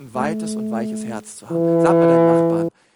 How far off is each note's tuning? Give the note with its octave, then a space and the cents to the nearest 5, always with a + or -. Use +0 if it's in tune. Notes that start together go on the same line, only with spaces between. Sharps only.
A3 -30
E3 +25